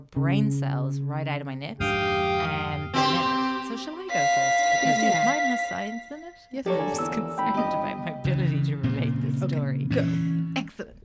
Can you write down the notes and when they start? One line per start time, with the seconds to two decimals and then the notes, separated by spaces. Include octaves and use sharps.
0.16 C#3
1.80 F2 G#2 D3 G4 F5 G5 D#6
2.94 C4 G4 C5
4.10 F5 B6
6.66 A#3 G4 A4 C#5 D5
6.79 D3 G#5
6.99 E2 E6
7.38 G#1 G5 B5
7.54 G1 G4 D#5
8.25 C#3 E3
8.83 A#2 C#3 C4
9.91 E3 C#4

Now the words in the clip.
brain cells right out of my nips um, in a minute. So shall I go first? Because do. mine has science in it. Yes, please. I'm just concerned about my ability to relate this story. Go. Excellent.